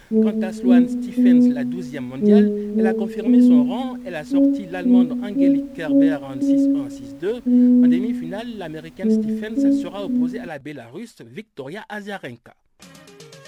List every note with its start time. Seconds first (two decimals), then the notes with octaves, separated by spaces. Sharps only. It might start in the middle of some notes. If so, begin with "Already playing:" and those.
0.12 A3
0.64 B3
1.17 B3
2.22 G#3
2.75 A3
3.27 B3
4.31 C#4
4.85 B3
5.36 C#4
5.89 C#4
6.42 C#4
7.47 B3
9.04 A3
9.56 C#4
10.08 B3